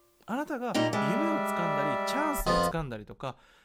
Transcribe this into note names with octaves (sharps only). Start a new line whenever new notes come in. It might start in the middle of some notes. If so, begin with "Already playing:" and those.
A#2 G3 A#3 D#4
G3 G#3 D5 E5
F2 F3 B3